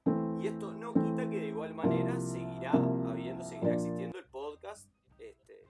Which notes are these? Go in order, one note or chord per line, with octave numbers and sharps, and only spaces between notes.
E3 A3 C4
E3 A3 C4
C2 C3 F3 A#3
C2 C3 F3 A#3
A#2 F3 A#3 D4